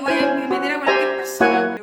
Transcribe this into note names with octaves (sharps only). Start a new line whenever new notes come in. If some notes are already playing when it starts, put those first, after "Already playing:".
E4 C5 G#5
C#4
F#4
G4 C5 D5 E5 G#5 A#5
A#3 E4 F#4 C#5 F#5 G#5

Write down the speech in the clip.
voy a meter a cualquier persona, pero